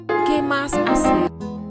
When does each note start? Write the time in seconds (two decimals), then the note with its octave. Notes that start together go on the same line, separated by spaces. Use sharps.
0.09 F4 G#4
0.73 D4 F4
0.88 C4 D#4
1.04 F3 C4 D#4